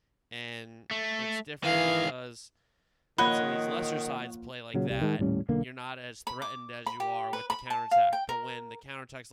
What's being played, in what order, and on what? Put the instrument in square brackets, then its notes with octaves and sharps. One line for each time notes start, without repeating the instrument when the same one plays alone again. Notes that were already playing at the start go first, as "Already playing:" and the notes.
[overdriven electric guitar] A3
[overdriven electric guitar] D#3 G#4 [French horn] E3 [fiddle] F5
[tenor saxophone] D#3 [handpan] A#3 F4 [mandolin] C#5 D#5 F#5 [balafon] B5
[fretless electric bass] A#2 C#3 F#3
C2 G3
D#3 G#3
D#1 A2 G3 C#4
B1 D3 A#3
[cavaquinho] B5
D6
B5
G4
B4
B5
A5
F5
G5
A#4